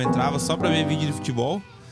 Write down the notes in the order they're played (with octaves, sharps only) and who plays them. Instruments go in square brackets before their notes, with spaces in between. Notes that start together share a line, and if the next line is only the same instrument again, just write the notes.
[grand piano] G#1 F2 B3 A#4 G#5 C#6
G2 G3 B3 D4 D#4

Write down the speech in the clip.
entrava só pra ver vídeo de futebol.